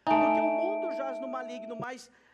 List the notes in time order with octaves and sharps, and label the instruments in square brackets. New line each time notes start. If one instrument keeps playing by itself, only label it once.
[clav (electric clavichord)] A3 D#4 [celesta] E5 D7 [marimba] G#5